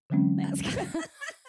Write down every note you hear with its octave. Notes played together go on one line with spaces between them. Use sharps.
D3 E3 F#3 G#3 C4 C#4